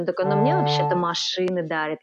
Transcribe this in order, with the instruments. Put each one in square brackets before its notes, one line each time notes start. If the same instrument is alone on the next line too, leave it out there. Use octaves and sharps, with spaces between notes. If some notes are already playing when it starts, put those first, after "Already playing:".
[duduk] D3 [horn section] A5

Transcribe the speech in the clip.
Он такой, ну мне вообще-то машины дарят.